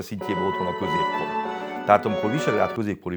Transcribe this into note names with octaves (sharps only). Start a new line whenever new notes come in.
F#3 B5
F#3
A3
A3
F#3 B5
D4
A3 A5
A3
F#3 F#5
D4
B3
B3
F#3 C#5
B3
F#3 D5
F#3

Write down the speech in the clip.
szintjében ott van a középkor. Tehát amikor Visegrád középkori